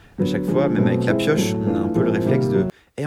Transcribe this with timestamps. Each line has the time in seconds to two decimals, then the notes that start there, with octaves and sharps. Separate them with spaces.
0.18 D3 F#3 B3
0.48 D3 F3 G#3
0.77 B2 F#3 A3 C4
1.07 E3 G#3 C4 E4
1.36 A2 F#3 A3
1.66 E3 A3 D4 F4
1.95 A#2 F3 G#3 C4 E4
2.25 C3 D#3 G3 A#3
2.55 F#3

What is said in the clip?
à chaque fois, même avec la pioche, on a un peu le réflexe de, hé,